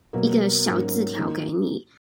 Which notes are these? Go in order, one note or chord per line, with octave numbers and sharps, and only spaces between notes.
B2 F#3 A#3
G#2 F#3 A#3 C#4
D#3 A#3 D#4